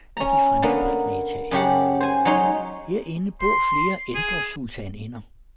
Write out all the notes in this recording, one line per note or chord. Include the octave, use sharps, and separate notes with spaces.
C#4 A#5
D3 A#3 B3
F#2 C#3 G4 F#5
C5 G#5
F#3 G#3 D#4 C#5 C6
C6
G#4